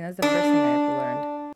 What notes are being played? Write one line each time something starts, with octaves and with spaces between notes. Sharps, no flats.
D4